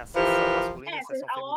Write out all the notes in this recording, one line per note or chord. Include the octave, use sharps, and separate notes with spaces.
E3 F3 G4 A#4 B4